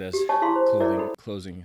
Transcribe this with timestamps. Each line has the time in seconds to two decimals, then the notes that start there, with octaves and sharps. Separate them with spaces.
0.13 G4
0.29 C#5 D#5 G#5 A5 C#6
0.42 E4 G#4 F5 C6 C#6
0.56 C5
0.80 E4 G#4 A#4 C#5 D5 E5
0.97 A4 B5